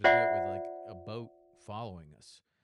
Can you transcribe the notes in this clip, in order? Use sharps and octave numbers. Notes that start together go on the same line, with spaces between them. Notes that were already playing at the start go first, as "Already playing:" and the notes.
F4 C5 D5 E5 F#5